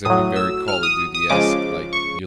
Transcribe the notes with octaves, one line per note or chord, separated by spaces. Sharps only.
A2 F#3 D#6
E6
F6
D#6
D#6
C#3 F3 G#3 D6
C#6